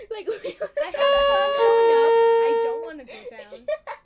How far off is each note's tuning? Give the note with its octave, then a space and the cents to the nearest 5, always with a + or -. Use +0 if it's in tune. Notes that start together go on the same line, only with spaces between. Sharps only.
C#5 +25
A#4 -25